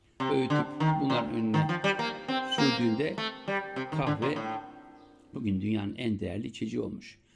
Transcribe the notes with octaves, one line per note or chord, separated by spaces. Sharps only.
C3
D3
D#3
A#2
D#3
F3
G3
A#3
C4
A#3
A3
G3
C3
D#3
D3
A#2
A2